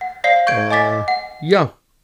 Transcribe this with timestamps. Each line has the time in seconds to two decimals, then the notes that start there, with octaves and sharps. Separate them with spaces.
0.01 F#5
0.24 C5 D5 F5 C7
0.47 C#6 G6 G#6 D7
0.71 D#5 G#5 D6 A6 B6
1.08 F#5